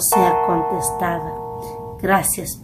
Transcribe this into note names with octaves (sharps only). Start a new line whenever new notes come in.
A#4 E5 F#5 A5 A#5 C#6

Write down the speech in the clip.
sea contestada. Gracias,